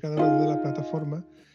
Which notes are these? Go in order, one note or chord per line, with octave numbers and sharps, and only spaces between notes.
D#4 F4 G#4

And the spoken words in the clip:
cada una de las plataformas,